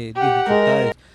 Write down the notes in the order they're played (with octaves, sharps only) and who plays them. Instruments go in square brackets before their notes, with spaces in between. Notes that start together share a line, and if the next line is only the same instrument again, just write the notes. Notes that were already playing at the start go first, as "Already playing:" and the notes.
[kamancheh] G4 F#5
[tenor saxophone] G#3 [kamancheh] A#4